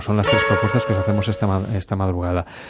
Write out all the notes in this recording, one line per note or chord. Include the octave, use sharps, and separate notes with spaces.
A4 A#4 C#5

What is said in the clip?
Son las tres propuestas que os hacemos esta, ma- esta madrugada.